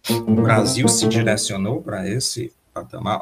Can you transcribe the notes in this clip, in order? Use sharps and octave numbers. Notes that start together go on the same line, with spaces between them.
A#2 A#3
A2 A3
A#2 A#3
C3 C4
A#2 A#3
C3 C4
A#2 A#3
A2 A3
A#2 A#3
G3